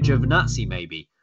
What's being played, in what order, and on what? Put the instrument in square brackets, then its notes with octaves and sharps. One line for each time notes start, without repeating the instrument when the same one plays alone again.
[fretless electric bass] A1 A#2 D3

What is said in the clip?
Giovinazzi maybe,